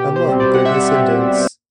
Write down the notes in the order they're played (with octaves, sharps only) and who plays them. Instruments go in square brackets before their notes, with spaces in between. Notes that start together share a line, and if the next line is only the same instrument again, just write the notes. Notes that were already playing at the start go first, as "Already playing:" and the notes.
Already playing: [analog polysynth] B2 G4
C5
G3 C4
D5
F#5
B2 E5